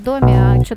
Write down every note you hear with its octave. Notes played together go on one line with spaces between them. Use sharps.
B1